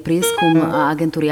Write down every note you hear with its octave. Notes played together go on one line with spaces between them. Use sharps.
A#4
G#5
E3
C5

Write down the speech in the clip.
prieskum agentúry